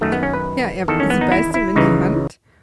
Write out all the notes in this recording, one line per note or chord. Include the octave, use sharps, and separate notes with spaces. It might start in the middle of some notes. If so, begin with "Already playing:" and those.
F#2 D#3 A3
B3
C#4
B4
E2 D#3 A4
C#4
B3
D#4
E4
E4
C#2 C#3 E3 D#4